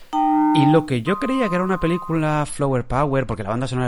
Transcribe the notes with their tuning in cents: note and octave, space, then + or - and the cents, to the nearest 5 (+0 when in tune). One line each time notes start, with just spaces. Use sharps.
D#4 -40 G5 +0 A#5 -40
C6 +0 D#6 +0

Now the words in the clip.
Y lo que yo creía que era una película Flower Power, porque la banda sonora